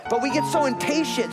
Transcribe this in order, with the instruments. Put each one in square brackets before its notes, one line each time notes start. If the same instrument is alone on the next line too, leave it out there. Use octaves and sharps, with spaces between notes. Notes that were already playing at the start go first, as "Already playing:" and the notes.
[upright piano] A3 F#5
C#3 A#5
F4 A5
F3
A#3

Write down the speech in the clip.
But we get so impatient.